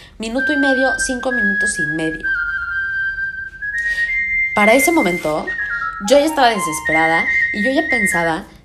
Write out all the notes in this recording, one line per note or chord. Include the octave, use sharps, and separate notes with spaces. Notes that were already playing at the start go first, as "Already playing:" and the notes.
G6
G#6
G6
F6
G6
F6
G6
G#6
A#6
A#6
A#6
C7
A#6
G#6
F6
E6
G#5
G5
G#5
A#5
A#5
C6
A#6
C7
A#6
C7
A#6
C7
A#6
C7
A#6
A#6
C7
A#6
G#6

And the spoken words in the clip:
Minuto y medio, cinco minutos y medio. Para ese momento, yo ya estaba desesperada y yo ya pensaba